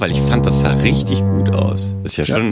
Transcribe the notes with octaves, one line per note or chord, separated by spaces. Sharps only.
C#2
G2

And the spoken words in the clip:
Weil ich fand, das sah richtig gut aus. Das ist ja Ja, schon.